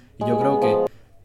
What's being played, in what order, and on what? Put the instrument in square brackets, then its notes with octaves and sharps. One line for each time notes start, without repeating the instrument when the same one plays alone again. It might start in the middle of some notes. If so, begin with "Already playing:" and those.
[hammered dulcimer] G#3
B3
F3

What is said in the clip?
Y yo creo que